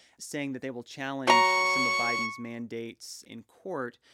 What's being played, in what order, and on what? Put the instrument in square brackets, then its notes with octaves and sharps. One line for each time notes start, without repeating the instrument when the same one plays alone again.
[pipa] F#3 A#5 [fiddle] C#6